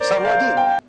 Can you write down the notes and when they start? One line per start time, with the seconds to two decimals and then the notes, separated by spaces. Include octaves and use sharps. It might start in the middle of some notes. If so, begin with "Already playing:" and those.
Already playing: A#4 C5 D5
0.25 F5
0.57 G5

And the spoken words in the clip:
صار هو دين.